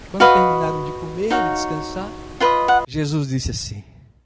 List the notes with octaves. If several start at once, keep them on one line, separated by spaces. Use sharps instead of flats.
F#4 B4 D#5 F5
D#4 F#4 C#5 F5
F4 B4 D#5 F#5
F#5